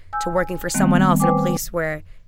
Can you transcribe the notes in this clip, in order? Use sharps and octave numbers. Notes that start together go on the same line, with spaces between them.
G#5 E6 G6
D#3 G3 A3 B3 C4
B4 C5 G5 G#5 D6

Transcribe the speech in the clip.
to working for someone else in a place where